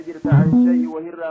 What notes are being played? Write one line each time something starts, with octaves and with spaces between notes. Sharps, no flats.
D4
C#3
F3
E3
B3